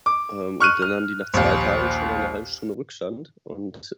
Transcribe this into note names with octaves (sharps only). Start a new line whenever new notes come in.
D6
C#6 F6 F#6 D#7
F6
A#1 D#2